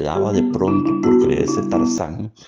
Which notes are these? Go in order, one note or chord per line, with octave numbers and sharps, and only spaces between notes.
G3 G4
B3
C#3
D4 E4
G3 E4
B3 F#4
C#3 G4
D4
E4
G3
B3 E4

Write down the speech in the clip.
daba de pronto por creerse Tarzán